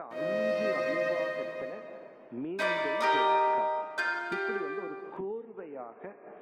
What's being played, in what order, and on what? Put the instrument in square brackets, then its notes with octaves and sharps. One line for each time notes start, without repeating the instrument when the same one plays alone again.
[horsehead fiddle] C5 D#5
[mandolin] D#4 E4 C5 D5
G4 A#4 D#5
F4 G6
G4